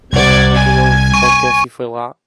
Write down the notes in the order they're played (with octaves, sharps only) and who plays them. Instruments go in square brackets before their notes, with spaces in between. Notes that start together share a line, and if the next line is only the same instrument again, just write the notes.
[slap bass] C2 [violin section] D5 F#5 G#6
[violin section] G#5
[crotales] C#6 D#7